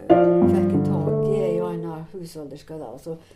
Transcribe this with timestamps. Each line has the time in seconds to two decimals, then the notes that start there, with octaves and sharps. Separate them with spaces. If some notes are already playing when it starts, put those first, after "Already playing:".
0.10 F3 D5 F5
0.42 G2
0.74 D3
1.07 A3